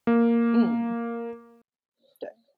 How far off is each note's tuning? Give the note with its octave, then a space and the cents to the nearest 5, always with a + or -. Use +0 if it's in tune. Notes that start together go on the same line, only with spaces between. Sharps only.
A#3 +0